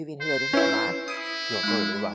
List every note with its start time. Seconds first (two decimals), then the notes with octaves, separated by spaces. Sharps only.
0.21 C5
0.53 C#4 E4 B4 E5
1.08 E4 D#6
1.63 G#3 D#4